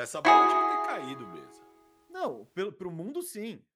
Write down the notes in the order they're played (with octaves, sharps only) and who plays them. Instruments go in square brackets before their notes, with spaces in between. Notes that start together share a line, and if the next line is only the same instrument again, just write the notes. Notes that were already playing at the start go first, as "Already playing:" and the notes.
[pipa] E4 F#4 G#4